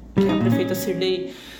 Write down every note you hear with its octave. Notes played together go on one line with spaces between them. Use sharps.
G3
D#4
A#2
C#4